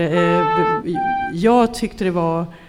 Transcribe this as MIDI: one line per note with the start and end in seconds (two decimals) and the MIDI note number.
0.14 0.77 69
0.95 1.28 79